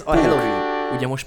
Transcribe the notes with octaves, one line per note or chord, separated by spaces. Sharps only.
D4 F#4 G4 A4 D5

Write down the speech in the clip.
a pók. Halloween. Ugye most